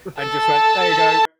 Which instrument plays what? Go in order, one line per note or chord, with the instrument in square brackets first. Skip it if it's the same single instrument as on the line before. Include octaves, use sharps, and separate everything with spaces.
[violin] A4 [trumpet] A5